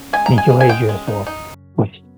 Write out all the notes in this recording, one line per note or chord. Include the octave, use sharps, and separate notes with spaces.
G#3 G#5
A#5
G#3
G#5
G#3
G#5
G#3 G5
G#3
D#4
D#4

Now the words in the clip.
你就会觉得说不行。